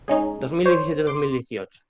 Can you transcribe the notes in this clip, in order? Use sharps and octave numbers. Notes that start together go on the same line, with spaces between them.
G#3 C#4 D#4 G#4
C5 C#5
C6 D6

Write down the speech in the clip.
2017-2018,